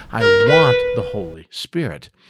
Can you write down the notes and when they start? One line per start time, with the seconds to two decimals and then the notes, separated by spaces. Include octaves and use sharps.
0.20 A#4
0.49 B4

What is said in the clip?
I want the Holy Spirit.